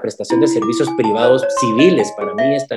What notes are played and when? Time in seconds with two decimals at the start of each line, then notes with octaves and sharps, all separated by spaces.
0.30 E4
0.62 D6
0.87 G#5
1.04 A5
1.23 C5
1.43 C#5
1.57 C6
1.79 D#5
1.99 G#5
2.21 G#4
2.38 E5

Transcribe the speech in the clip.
prestación de servicios privados civiles. Para mí esta